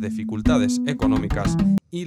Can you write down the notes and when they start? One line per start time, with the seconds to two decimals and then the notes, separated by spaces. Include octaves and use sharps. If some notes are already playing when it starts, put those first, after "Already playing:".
Already playing: A3
0.45 B3
1.02 C4
1.16 E3
1.30 D3
1.45 E3
1.59 G3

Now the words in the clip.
dificultades económicas y